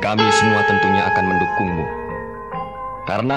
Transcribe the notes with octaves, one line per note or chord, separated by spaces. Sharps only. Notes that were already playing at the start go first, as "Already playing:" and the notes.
G#4 A4 G#5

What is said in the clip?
kami semua tentunya akan mendukungmu. Karena